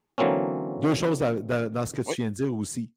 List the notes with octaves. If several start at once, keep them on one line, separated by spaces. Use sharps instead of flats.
D3 E3 F#3 A#3 C4 C#4